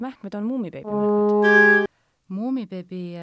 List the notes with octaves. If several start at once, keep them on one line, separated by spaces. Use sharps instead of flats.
G#3
G4 G#6